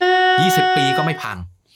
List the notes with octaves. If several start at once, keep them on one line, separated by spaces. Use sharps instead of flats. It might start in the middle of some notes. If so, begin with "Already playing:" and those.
F#4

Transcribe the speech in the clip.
20 ปีก็ไม่พัง